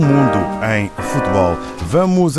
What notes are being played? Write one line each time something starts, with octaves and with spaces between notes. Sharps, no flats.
G3 A#3 D#4 G4
C4 D#4 F#4 B4 D5